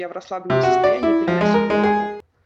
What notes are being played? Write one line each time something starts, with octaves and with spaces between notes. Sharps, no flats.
C3
F#4
D5
E4
F3
G#3
A#4
G#3
G#4